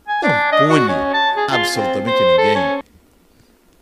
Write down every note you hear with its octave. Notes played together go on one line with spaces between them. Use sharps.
G#5
D4
D#5
F#4
C#4
A5
G#4
F4
C4
C5
A4
C#4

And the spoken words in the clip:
não pune absolutamente ninguém.